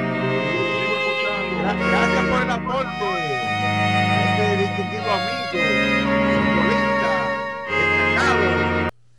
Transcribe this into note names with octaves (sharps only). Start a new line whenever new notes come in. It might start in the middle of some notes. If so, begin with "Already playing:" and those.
Already playing: C3 F#3 A#3 D#4
G#4 C5
D#2 D#3 F#3
A#4 C#5
D#5 F#5
G#2 D#3 F#3
C#5 F5
D#2 C#3 G#3 C#4 C5 D#5
A#4 C#5
F2 D#3 A#3 D#4 G#4 C5
F#4 A#4